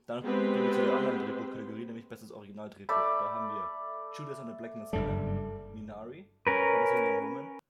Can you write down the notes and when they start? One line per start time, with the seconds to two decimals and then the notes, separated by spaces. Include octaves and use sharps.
0.22 G#3 B3 C4 G4 B4 C5
2.89 A3 D5 E5 B5
4.93 F#1 G2 G3 A4
6.47 C#4 A#4 B4